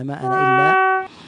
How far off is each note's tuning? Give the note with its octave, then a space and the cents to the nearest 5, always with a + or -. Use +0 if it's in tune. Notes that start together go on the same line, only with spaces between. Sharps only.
F#4 +40